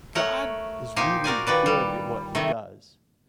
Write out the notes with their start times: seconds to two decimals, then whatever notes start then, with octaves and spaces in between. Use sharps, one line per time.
0.15 A3 A#4 C#5 F#5
0.96 A#2 D#4 G4 C5 G#5
1.24 F#4 A#4 D5 G#5
1.47 A#2 D#3 B4 D5
1.66 G3
2.35 C3 D#3 A3